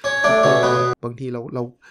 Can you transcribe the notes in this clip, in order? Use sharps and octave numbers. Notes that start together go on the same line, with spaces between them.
C#4 C#5
A3 D4 D5
B2 C#4 C#5
B2 B3 B4